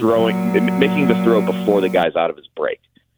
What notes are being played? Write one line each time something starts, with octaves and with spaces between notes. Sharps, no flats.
A#2 F#3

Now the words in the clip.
throwing, m- making the throw before the guy's out of his break.